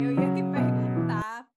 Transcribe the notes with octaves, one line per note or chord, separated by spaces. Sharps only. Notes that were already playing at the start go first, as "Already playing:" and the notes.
Already playing: C#3
F#3
B2
E3